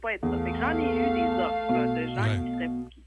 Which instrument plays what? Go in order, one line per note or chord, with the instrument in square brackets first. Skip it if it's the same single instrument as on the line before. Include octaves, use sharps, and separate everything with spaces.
[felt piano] E2 [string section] A3 F5
[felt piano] B2